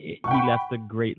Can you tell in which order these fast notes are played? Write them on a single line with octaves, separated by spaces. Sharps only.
C#6 F#5 G5 B5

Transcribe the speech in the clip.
it, he left a great